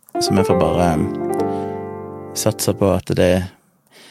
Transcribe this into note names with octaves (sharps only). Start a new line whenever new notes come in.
F4
G4
A4
G2 G4 C5
D3 F3 A3
F4
G4
G2 F4 A4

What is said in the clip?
så vi får bare satse på at det